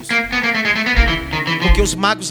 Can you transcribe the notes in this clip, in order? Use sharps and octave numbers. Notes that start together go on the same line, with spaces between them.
A#3
B3
A#3
A3
G#3
A3
B3
A#3
E3
D#3
E3
F3